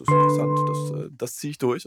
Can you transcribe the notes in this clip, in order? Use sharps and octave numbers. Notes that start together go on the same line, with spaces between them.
D3 B4 C6